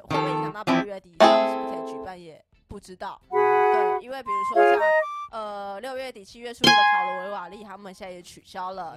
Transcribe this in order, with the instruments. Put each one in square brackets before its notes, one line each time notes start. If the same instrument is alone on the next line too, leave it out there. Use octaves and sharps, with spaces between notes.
[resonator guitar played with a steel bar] D#3 F3 A4
E3 F3 C4 E4
[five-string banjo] A3 C4 E4 G#4
[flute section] F#4 G#4 F#5 B5
C6
F4 G#4 C#5 F5
D#5 A#5
D6
[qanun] G#5 C6